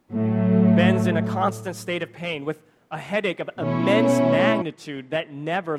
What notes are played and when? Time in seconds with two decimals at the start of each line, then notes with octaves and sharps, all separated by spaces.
0.12 A2 F#3 A3
3.59 B2 A3 C#4 E4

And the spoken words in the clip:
Ben's in a constant state of pain with a headache of immense magnitude that never